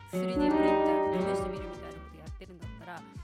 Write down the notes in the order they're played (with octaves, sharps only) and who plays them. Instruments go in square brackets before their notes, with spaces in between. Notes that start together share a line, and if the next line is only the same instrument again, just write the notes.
[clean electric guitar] F#3
[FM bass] D4
[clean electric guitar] G3 [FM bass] D#4
[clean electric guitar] F#3
G3